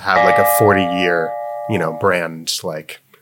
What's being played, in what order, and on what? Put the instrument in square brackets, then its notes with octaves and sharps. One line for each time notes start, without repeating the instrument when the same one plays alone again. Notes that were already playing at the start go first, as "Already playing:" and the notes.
[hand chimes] D5 F5 G#5 D6 A#6 B6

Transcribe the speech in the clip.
have like a 40 year, you know, brand like